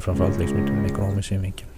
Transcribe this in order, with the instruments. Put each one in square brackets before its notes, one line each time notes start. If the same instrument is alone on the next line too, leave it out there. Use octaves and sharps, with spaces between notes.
[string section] C#2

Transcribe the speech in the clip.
Framförallt liksom inte ur en ekonomisk synvinkel.